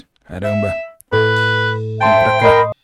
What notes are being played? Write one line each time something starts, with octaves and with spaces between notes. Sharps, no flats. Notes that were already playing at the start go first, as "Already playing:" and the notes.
E5
A2 B4
C5 E5 G5 A5 C6
A#4 D#5 B5 C7